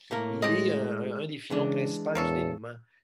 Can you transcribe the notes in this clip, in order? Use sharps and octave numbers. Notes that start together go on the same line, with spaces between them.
A2 A3 A#3 A#4
G#3 G4 A4 D#5
C#3 E3 G#3 D4
E2 A#3 C#4 A4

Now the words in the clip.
il est un, des filons principaux du dénouement.